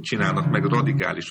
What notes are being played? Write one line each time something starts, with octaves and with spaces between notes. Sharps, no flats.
E3
D3
F#3
C#3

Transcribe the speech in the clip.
csinálnak meg radikális